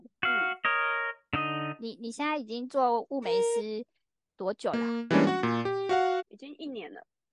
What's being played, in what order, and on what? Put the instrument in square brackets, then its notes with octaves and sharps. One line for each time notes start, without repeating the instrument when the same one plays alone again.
[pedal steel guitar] F#4 F5
A#4 C#5 D#5
D3 D#4 D#5
[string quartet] A#4
[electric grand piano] A#3
E3 G3 G#3 A#3 C#4 D4
F#4 F#5
A#2
G4
F#4 F5 F#5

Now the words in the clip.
嗯，你你现在已经做雾眉师多久啦？已经一年了，